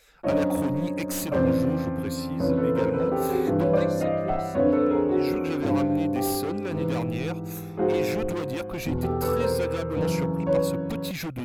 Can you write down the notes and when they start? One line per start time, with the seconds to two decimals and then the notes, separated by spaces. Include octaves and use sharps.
0.23 F#2 D3 F3 C#5 D#5
1.32 F2 C#3 E3 C5 D5
2.40 F2 C#3 E3 B4 C#5
2.57 A4 B4
2.76 A#4 C5
2.93 A4 B4
3.11 G4 A4
3.29 F#4 G#4
3.47 G2 E3
3.60 B4 C#5
3.73 C5 D5
4.00 D#5 F5
4.28 E5 F#5
4.55 F2 D3 F3 B4 C#5
4.73 A4 B4
4.91 G#4 A#4
5.09 F#4
5.63 G2 D3 F3
6.16 G4
6.71 G#2 E3
7.77 G#2 F3 F#4 G#4
8.86 E2 B2
9.03 G4 A4
9.21 A4 B4
9.40 A#4 C5
9.93 F#2 C#3 E3
10.47 B4 C#5